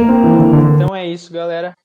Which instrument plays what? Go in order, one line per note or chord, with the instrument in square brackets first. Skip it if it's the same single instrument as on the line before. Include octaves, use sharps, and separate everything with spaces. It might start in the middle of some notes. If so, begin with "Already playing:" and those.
Already playing: [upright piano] A#3 A#4
[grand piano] C4
E3
D3
D3